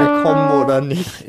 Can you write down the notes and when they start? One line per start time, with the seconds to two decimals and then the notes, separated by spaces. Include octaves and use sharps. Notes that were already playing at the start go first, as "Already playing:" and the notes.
Already playing: D4
0.26 C#4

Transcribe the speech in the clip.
Leute kommen oder nicht.